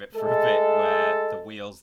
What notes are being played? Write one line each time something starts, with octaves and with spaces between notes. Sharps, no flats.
G#3 A3 A4